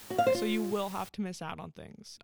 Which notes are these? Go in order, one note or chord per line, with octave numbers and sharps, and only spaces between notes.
F#4
F5
C5
F4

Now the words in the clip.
Right. So you will have to miss out on things.